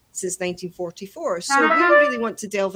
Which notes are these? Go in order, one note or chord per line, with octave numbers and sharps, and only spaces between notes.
C#4
D#4
E5
F4
D5